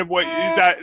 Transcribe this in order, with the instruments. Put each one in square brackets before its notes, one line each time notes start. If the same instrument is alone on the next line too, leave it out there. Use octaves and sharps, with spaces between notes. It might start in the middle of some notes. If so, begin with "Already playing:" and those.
[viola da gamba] E4